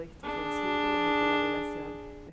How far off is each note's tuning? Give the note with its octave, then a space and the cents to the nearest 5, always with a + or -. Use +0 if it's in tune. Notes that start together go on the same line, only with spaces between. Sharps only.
D4 +0 G#4 +0